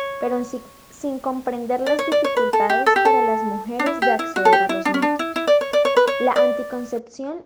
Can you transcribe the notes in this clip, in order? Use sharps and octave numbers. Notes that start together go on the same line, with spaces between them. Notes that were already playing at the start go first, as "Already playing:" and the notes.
Already playing: C#5
D5
C#5
D5
C#5
B4
A4
G4
A4
G4
A4
D4
E4
G4
E4
F#4
A4
G4
E4
D4
C#4
D4
E4
E4
D5
C#5
D5
C#5
B4
C#5
D5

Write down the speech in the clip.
pero sin, comprender las dificultades para las mujeres de acceder a los métodos. La anticoncepción